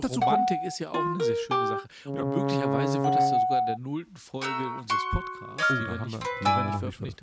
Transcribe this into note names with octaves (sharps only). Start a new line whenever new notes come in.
F#5
F4
A#4
G4
C#3
F#5
A3 F#4 A#5 E6
F#4 C6 C#6
C#5 D#5 D6 F6
C4 B4
E4 D5 G#5 E6